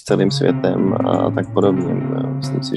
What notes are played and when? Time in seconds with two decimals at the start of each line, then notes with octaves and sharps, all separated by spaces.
0.09 C#3
0.28 C#3
0.48 C3 C4
0.67 C3
0.78 A3
0.87 A2 A#3
1.00 C4
1.06 A2
1.13 C#4
1.26 A2
1.45 A2
1.65 C#3 C#4
1.77 C4
1.85 C#3 A#3
2.01 C#3 C4
2.24 C#3
2.43 C#3 C4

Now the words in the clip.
celým světem a tak podobně. Myslím si,